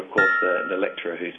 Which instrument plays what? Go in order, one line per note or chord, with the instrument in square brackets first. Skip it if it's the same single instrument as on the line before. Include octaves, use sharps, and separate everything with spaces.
[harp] E6 F6 A6 A#6